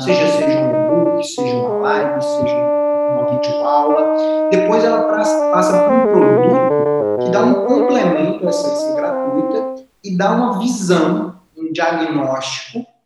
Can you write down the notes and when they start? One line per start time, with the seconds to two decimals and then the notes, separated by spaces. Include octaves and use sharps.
0.09 D4
0.42 D#4
0.73 D#4
0.89 D4
1.05 D4
1.38 B3
1.70 G#3
2.02 D4
3.89 D4
3.96 D#4
5.25 D#4
5.40 D4
5.57 D#4
5.72 D4
5.89 C4
6.05 G#3
6.21 G#3
6.38 B3
6.53 C4
6.70 D3
6.86 D3
7.02 G#2
7.17 B2
7.35 B2
7.51 G3
7.66 B3
7.77 G#3
7.82 B3
7.98 C4
8.15 D#4
8.46 D4
8.63 D4
8.80 D#4
8.96 D4
9.11 C4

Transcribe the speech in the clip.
seja seja um e-book, seja uma live, seja um uma videoaula. Depois ela passa por um produto que dá um complemento a essa isca gratuita e dá uma visão, um diagnóstico,